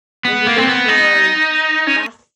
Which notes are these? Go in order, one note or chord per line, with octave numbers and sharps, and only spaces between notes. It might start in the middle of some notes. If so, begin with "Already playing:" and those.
B3
A#3
C4
B3
D#4
C#4